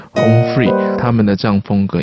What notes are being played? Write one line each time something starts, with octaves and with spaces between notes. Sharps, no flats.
A#2 D#5 F#5
G3 A#3 B4 C5